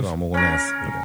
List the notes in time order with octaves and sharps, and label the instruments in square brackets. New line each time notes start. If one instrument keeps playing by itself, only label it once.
[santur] C#4 A#4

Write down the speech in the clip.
Ramones, igen.